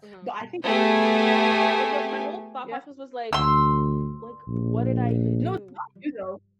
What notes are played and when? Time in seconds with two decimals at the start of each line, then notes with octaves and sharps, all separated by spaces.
0.65 A3 B3 G4 G#4 G#5
3.33 D2 C6 E6
4.48 A#1